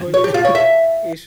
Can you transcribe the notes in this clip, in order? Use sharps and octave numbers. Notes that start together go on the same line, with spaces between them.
C#5
G4
F4
C#5
E5